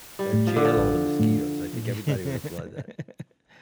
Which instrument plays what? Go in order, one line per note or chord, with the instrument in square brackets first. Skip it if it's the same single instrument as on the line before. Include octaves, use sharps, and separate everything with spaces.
[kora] G3
[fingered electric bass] A2 A3
[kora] F3
D3
F3
[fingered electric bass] A1
A2 A3